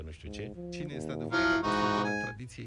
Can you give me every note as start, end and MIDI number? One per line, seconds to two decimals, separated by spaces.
0.25 0.53 44
0.55 0.88 53
0.90 1.28 39
1.32 1.58 53
1.32 1.58 54
1.32 1.63 64
1.32 1.58 77
1.63 2.30 44
1.63 2.03 52
1.63 2.03 63
1.63 2.03 66
2.04 2.28 80